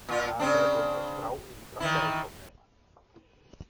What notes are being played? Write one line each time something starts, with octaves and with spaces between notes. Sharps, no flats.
A#2 F4
C#3 C4 D4
D#3 E3 E4